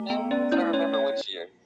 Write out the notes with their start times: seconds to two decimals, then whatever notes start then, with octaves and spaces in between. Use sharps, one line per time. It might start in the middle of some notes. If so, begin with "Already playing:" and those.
Already playing: A3
0.10 B3 G5
0.31 C#4 D5
0.52 C#4 E4 G6
0.73 C#4 C#5
0.94 C#5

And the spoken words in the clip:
No, I don't remember which year.